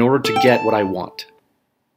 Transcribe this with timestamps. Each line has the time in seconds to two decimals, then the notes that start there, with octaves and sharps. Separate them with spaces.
0.24 A4
0.36 G5
0.47 A5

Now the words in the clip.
order to get what I want.